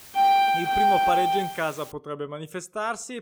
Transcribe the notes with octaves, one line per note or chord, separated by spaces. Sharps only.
G5
G5